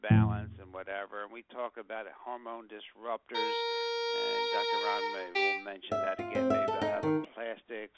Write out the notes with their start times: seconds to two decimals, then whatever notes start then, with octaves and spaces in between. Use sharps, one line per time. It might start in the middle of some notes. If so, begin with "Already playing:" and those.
0.10 F2 A2
3.35 A#4
5.35 G4
5.92 E5
6.19 F4
6.35 C4
6.50 E5
6.68 A4
6.81 D#4
7.03 D#3